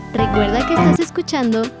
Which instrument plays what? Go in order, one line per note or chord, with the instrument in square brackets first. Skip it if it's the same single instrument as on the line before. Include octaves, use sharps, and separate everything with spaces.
[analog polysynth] G1 G#2 [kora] C4
[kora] F5 F#5
[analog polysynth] E5 D#6 F6
[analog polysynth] E2 G#3 A#3 [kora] F3 B3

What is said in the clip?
Recuerda que estás escuchando